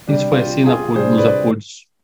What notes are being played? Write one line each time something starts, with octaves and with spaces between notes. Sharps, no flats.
C3 G3 D4 G4
F4
G4
F4 G#4
C3 G3 D4 G#4 C5
B4 D5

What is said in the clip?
Isso foi assim no acordo, nos acordos,